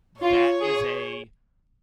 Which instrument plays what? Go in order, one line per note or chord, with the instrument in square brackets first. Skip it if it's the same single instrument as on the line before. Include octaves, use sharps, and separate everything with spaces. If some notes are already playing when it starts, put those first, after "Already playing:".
[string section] F4 [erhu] C#5
[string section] G#4